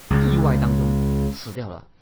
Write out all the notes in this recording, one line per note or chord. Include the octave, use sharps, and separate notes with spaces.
C#2